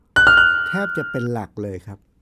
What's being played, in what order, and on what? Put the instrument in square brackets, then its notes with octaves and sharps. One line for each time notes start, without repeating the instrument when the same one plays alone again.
[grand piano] F#6
F6
F#6